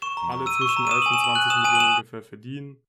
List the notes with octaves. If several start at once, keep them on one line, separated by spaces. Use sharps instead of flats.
C#6 E7
A#5
A#5
E6 D#7
C#6
E7
A#5
D#7
D#6 E7
G#5 F#7
E7
G#5 F#7
F#6 F#7
D#6 E7
G#5 D#7
F#7
D#6 E7